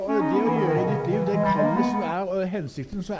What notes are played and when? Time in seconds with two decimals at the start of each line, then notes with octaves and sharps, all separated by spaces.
0.08 C#4
0.20 D#4
0.33 B3
0.47 E3
0.56 D#3
0.67 D#3
0.76 B2
0.86 C#3
1.12 E3
1.25 E3
1.34 G#3
1.44 G3
1.54 G#3
1.64 A#3
1.77 B3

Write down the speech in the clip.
å- det å gjøre i ditt liv, det kallet som er, og hensikten som er